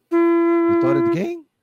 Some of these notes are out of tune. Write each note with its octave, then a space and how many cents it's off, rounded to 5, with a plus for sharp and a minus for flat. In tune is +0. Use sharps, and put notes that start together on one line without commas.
E4 +45